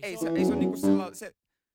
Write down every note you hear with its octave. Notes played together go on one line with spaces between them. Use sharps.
E3
F#2
E2
F#2
G2